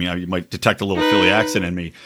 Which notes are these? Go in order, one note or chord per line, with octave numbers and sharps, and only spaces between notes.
D#4 B4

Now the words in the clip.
You know, you might detect a little Philly accent in me.